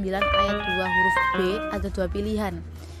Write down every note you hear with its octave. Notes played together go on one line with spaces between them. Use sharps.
D5
D5
G#3
G#5
A#5
C5
F#3
D#4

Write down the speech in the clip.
ayat 2 huruf B ada dua pilihan,